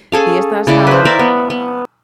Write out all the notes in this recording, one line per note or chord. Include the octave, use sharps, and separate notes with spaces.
C#4 G#4 A4 F5
C#3 E4 D5 D6
B4 C5
A#4 D5 E5 F5
B3
B3